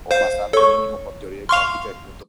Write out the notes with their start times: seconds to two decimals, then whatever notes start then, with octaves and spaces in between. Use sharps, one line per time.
0.11 C5 F5
0.53 A4 C#5 C#6
1.49 F5 C6 C#6 F6 F7